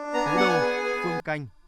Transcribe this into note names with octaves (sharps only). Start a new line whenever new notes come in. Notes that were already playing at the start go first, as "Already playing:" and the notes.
Already playing: D4
B3 A#5
G#5
B3 F#5
G#5
G#4
B3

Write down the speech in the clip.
Phú Đô, Phương Canh,